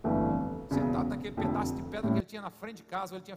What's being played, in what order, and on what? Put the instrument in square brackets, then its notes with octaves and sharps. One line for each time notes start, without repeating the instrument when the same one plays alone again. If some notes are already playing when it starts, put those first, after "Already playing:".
[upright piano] G1 F2 E3 A3 D4
E1 E2 C#3
F1 F2 D3 F3
A2 G3 C#4